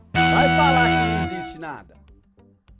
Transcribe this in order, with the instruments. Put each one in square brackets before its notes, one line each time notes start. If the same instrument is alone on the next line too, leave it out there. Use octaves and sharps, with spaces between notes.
[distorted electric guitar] E2 [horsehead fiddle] E4 F#5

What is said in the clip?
vai falar que não existe nada.